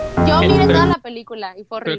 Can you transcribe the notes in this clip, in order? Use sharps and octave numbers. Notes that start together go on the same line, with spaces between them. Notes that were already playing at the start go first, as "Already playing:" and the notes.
Already playing: D#5
F2
C#3